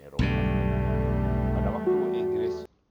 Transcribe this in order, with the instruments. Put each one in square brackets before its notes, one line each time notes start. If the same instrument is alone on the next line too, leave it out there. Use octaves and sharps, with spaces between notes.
[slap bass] B1 G2 D3 [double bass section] E2 G3 A3
[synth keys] F#4